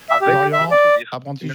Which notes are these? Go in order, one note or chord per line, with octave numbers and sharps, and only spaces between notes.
E5
G4
E5
D5